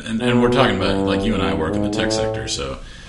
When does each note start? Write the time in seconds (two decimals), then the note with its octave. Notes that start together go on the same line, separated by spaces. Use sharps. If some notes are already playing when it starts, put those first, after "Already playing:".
0.20 B2
0.78 G2
1.36 G2
1.64 G#2
1.93 A2